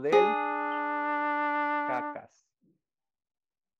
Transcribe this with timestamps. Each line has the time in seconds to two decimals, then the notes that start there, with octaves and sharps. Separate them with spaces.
0.12 D4 G#4